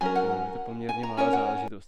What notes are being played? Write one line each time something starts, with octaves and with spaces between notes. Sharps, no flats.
F#3 C#4 A#4 G#5
F#5
G#5
A#5
C#4 A#4 C#5 G#5
F#5